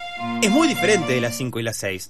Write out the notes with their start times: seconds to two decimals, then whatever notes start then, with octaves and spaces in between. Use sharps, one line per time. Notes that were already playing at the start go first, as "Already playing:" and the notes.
Already playing: F5
0.16 A#2 A#3 F4
0.45 F5
0.74 A#2 F3 A#3 F5
1.02 D5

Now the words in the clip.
es muy diferente de la 5 y la 6.